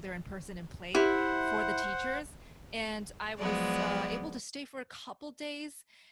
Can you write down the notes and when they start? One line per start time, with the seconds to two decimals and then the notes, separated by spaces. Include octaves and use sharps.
0.95 E4 G4 C5 F#5
3.38 F3 F#3 G#3 B3 D5